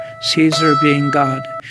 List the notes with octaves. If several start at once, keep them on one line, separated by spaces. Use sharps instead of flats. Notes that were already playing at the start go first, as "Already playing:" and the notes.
Already playing: E5
E5